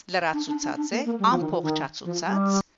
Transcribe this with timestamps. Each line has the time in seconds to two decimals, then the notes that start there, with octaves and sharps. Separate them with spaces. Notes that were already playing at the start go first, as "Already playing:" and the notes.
0.33 D4
0.47 D4
0.62 D4
0.77 D4
0.91 A#3
1.05 A#3
1.19 G3
1.31 F3
1.41 D#3
1.51 F3
1.62 D#3
2.05 F3
2.26 G3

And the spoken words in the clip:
լրացուցած է ամփոխչացուցած